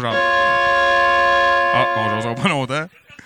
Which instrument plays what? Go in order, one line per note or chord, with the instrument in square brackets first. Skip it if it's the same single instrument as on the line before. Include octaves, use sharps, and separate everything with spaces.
[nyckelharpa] F4 C#5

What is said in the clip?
genre. Ah, bon, j'en pas longtemps.